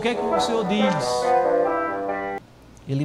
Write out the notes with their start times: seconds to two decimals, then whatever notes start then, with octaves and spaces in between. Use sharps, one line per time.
0.13 E2
0.30 E4
0.35 E2 B3 D4
0.50 C4 E4
0.57 G3
0.64 B3 D4
0.78 G3 C4
0.87 D4
0.96 C4
1.00 B2
1.21 F3 B3
1.43 G2
1.64 G2 E4 G4
1.87 G2
2.08 G3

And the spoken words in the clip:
que é que o Senhor diz? Ele